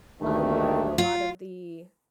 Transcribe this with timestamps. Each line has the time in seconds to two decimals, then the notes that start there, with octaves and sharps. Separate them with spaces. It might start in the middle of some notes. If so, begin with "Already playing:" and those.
0.22 D2 G2 A#2 D#3 A3
0.98 F4